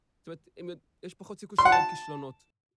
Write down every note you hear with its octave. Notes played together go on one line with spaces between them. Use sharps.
C6
F#5
A5